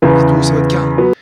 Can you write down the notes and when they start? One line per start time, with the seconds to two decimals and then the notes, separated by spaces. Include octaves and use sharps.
0.02 E2 C#3 E3 B3
0.98 F#3 B3